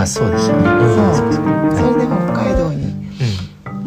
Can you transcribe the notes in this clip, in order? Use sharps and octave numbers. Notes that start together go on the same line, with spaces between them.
A3
A2
D4
F4
A3
A2
A#3
D#3
D#4
D#3
A#3
D#3
F3
A#2
C4